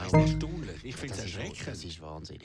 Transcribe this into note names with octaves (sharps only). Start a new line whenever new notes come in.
A1 D#3 D#4 C7